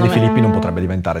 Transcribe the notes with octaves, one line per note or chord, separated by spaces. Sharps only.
A3